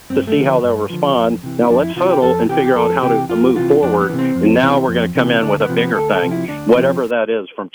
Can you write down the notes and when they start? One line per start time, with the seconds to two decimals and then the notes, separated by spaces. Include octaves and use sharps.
0.10 G2 C4
0.27 A3
0.36 D3 F3
0.46 B3
0.63 G2
0.90 D3 F3
1.16 F2
1.43 C3 E3
1.62 E4
1.69 F2 D4
1.82 E4
1.96 C3 E3 F4
2.10 G4
2.22 F2 A4
2.49 C3 E3 G4
2.64 G4
2.76 F2 A4
3.02 C3 E3 G4
3.29 F2 F4
3.56 C3 E3 F4
3.82 F2 D4
4.01 B3
4.09 C3 E3
4.19 C4
4.36 F2
4.62 C3 E3
4.88 F2
5.15 C3 E3
5.42 D2 D4
5.60 B3
5.69 C3 F3
5.77 B3
5.96 D2 A4
6.13 A4
6.22 C3 F3
6.31 E4
6.48 D2 D4
6.75 C3 F3 C4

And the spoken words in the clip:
to see how they'll respond. Now let's huddle and figure out how to move forward. And now we're going to come in with a bigger thing, whatever that is from